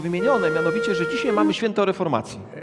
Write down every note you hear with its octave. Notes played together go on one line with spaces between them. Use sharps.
A#4
G#4
D#4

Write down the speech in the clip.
wymienione, mianowicie, że dzisiaj mamy święto reformacji.